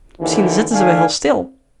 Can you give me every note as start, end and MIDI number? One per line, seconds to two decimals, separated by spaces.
0.20 0.64 39
0.20 0.64 50
0.20 0.64 52
0.71 1.05 51
0.71 1.05 57
0.71 1.05 74
0.71 1.05 77
0.71 1.05 80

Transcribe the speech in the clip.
Misschien zitten ze wel heel stil.